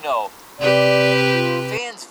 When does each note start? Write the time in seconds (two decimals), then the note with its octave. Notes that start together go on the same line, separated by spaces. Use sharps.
0.59 C3 G4 B4 D5
1.33 F4